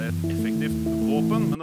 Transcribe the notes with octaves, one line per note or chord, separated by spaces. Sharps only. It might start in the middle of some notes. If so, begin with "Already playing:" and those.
Already playing: E3 B3
F#2
E4
A3
D#3
D#2
E4
A3
E3
C#3